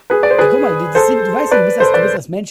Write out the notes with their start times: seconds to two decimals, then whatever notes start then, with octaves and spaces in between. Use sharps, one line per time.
0.10 G#4 B4
0.23 D5
0.31 C5
0.38 G#4 B4
0.95 A4 C5
1.51 B4 D5
1.80 A4 C5
1.94 B4 D5